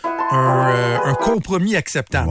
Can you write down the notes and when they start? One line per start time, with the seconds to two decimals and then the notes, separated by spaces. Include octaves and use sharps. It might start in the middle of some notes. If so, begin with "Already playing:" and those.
0.04 E4 D#5 F#5
0.18 A5 C6
0.45 F3 G3
0.59 C5 D#5 G5
0.95 G#4 B4
1.19 E4 G4 A#4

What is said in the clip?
un, euh, un compromis acceptable.